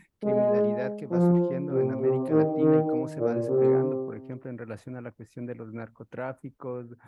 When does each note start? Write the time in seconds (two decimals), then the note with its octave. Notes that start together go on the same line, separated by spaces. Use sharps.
0.23 G#3
1.11 F3
1.71 C3
2.00 C3
2.29 D#3
2.59 D#3
3.18 A#2
3.48 C3